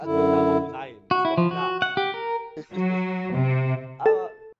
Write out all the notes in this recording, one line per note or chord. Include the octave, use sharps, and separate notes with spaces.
F#2 D3 E4
F#4
E4
F3
F#4
F#5
G4
A#4
F#3
C3
A4